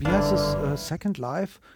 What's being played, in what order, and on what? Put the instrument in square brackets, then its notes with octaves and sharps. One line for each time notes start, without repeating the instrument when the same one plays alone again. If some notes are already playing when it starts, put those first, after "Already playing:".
[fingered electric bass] F#1 G2 [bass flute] D3 [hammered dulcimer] E3 F5 [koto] D4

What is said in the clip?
wie heißt es, äh, Second Life,